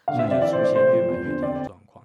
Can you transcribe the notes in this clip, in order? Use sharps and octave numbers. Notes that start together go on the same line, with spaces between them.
D3 F5
E5
C4
D5
E3 D5
C5
A3
D5
C3 C5
F3
E2
D3
C4 D5